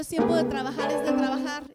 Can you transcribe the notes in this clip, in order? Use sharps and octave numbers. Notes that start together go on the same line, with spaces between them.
C#3 A#3 B3 G4 G#4 B4
A3 B4 C#5 D5 G#5 A5
C4 D4 E7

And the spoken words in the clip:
es tiempo de trabajar es de trabajar